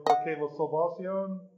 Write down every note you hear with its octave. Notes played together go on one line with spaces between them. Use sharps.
D#5 F#5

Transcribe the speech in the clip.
porque la salvación